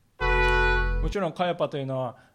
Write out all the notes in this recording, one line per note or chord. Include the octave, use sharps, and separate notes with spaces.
F1 F#4 A4 B4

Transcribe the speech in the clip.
もちろんカヤパというのは、